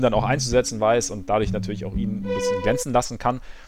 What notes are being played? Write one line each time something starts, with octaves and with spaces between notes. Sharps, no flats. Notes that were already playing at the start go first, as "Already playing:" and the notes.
C3 A3
C#4
G#2 F#3
G3 C#4
B4